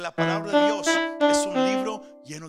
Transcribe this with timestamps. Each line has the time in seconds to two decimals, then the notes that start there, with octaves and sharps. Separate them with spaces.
0.18 E3
0.52 D4
0.87 E4
1.20 D4
1.55 C4